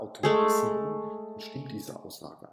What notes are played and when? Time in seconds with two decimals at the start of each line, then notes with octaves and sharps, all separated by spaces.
0.23 G#3 A3 G#4